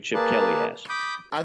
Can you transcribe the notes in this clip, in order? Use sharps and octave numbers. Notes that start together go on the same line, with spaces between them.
A#3 G#4 B4 D5 A5
B5 D6 D#6 G6